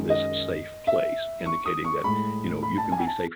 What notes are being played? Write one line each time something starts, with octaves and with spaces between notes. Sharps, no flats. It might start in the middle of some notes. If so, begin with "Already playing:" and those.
Already playing: F#2 D#3 G#3
D#5
E5
C#6
D#6
C#6
A2 G#3 B5
B5
A5
G#5
A5